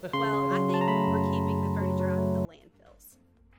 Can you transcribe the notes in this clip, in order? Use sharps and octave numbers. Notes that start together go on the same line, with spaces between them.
C#3 C6
C#3
F#3
F#3 A5
A#5
A3 B5
F#2
F#2
C#3
C#3
F#3
F#3
A3